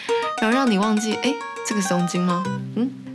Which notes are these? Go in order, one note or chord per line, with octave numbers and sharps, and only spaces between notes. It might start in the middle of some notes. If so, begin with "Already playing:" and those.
A#4
D#5
F#5
D#5
F#5
F#5
F#5
A#4
A#4
C#5
A#4
C#5
G5
D#5
D#5
C5
B4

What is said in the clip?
然后让你忘记，哎，这个是东京吗？嗯，